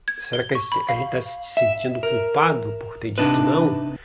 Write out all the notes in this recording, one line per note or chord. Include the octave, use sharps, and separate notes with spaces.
G#6
G7
C#6
B5
F5
E5
A#4
C3 D4 D#4 B4